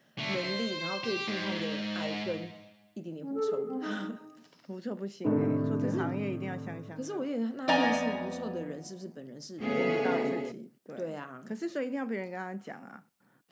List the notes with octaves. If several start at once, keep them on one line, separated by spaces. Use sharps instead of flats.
D3 A3
C5
G4
G#2
C#4
A4
G#4
C4
D#4
A2 C3 D#3 A3 D4 D#4
F2 B3 D5 D#5 G#5 A#5
D2 C#3 A3 B3 C#4 G#4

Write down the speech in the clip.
能力，然后对病患的爱跟一点点狐臭。狐臭不行哎、做这个行业一定要香香的。可是我有点纳闷，是狐臭的人是不是本人是闻不到自己，对对啊，可是所以一定要别人跟他讲啊，